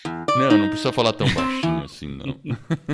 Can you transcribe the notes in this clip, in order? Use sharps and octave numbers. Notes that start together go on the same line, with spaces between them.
E2
D5
D#4
C4
E3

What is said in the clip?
Não, não precisa falar tão baixinho assim, não.